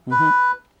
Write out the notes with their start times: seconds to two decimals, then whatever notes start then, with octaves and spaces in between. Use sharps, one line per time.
0.11 B4